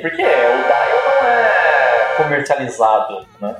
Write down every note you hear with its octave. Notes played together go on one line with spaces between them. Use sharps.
A#4 C5 D5 F#5 G5